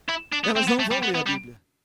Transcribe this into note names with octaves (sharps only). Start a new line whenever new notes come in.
E4
D4
B3
C4
B3
A3
G3
B3
B3
G3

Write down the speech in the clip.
Elas não vão ler a Bíblia.